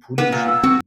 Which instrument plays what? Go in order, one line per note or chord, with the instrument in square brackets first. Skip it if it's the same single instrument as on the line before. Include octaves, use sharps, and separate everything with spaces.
[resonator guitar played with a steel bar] B3
A#2
[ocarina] E6
[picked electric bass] C4 [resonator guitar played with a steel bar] F#4